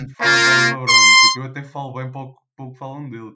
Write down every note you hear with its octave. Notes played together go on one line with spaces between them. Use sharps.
A#3 F4
C6